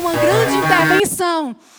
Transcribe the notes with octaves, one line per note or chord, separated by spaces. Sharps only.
A#2
B2
C#3
D#3
D#3